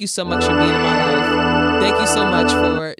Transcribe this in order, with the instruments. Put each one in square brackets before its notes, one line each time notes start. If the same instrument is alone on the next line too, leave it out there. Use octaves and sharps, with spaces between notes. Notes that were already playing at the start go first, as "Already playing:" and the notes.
[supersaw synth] E2 B3 D4 A4 F#6 E7